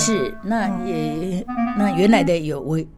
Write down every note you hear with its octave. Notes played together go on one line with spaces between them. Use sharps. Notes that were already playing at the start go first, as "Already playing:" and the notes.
Already playing: A3
A#3
B3
A#3
B3
C4
C#4